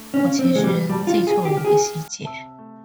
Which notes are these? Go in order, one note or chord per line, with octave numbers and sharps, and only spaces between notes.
C#4
C4
G#3
G3
G3
F4
G#4
G4
G#4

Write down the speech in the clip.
我其实记错了一个细节。